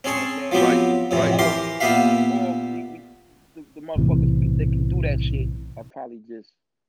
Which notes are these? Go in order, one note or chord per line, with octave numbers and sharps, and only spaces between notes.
C4 C#4 G#4 C#5 A5
F3 F#3 B3 C4 G4
F2 A2 C3 E3
E3 G4 A#4 C6 D6
A#2 A#3 B3 G4 E5 F5
B1 A2 C3 E3